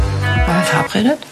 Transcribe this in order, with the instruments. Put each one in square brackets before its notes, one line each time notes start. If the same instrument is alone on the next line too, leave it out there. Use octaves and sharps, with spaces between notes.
[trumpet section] B3 [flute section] E4
[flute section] E4
[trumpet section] C#4 [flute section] D#5
[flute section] B4